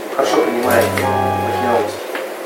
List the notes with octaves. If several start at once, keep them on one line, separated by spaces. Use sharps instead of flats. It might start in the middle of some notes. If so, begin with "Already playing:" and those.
G#2 E4 F#4
C#2 G2 E4
C3 G4 G#5
F#4 G4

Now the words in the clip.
хорошо принимает плохие новости.